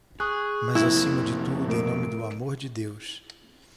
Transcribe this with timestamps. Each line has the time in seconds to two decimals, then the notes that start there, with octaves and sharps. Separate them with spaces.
0.20 G#4 C#6 D#6 F#6
0.75 F2 C3 A#3 E4
1.68 A3 A#4 D7